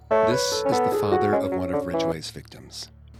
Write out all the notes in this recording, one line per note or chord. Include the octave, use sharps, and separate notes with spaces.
A3 C#5
B4
A4
C#4
B3 A4
G#4
F#4
G#3 C#4
F#3
D3
E3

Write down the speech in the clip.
This is the father of one of Ridgway's victims.